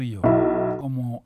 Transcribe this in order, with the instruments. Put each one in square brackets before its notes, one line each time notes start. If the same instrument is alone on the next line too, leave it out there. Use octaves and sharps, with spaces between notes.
[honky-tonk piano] B1 E4